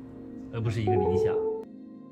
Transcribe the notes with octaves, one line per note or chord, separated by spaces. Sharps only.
F#4
G#4
A4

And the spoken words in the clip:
而不是一个理想。